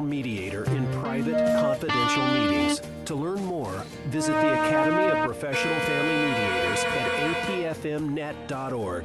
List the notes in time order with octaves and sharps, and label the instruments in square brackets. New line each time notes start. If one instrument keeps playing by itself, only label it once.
[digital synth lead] C3
A#3
[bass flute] D#5
[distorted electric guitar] D4 D5
[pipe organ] D#4
[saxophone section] A#3 B4